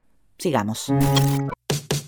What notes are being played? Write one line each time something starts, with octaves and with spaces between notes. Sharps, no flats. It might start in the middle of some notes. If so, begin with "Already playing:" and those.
C#3